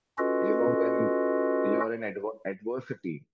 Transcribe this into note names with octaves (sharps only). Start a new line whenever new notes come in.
C#4 F4 F#4 A4 B4 D#5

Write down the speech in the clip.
you know, when कि जो in adversity